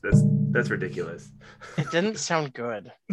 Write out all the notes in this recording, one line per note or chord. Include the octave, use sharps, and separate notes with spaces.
A#2 D3 G3 G#3